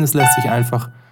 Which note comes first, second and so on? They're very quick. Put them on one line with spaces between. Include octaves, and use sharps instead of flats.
F#5 A5 F#6